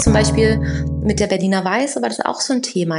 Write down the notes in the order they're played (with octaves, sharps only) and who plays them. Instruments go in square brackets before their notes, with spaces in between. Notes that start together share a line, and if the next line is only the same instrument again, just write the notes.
[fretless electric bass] D#2 C#3